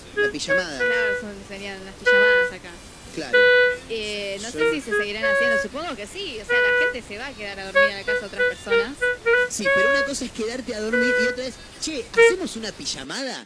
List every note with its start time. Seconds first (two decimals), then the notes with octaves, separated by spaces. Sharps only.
0.17 G#4
0.49 C#5
0.80 B4
2.06 B4
3.34 B4
4.60 A#4
4.91 G#4
5.23 C#5
6.50 B4
7.76 C#5
8.08 B4
8.39 B4
8.70 A#4
9.02 B4
9.26 A#4
9.34 B4
9.65 C#5
10.92 B4
12.18 A#4